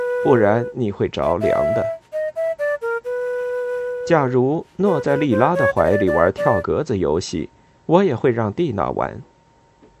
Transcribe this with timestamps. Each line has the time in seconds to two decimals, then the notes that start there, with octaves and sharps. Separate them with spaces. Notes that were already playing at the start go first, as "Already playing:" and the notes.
Already playing: B4
1.23 E5
1.41 E5
2.13 D#5
2.36 E5
2.59 D5
2.82 A#4
3.05 B4
4.86 B4
5.08 B4
5.31 C5
5.54 C#5
5.77 D5
5.84 D#5
5.91 D5
6.07 D5
6.38 D5